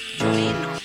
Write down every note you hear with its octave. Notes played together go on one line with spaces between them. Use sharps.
A2 C#3 E3
C#3 E3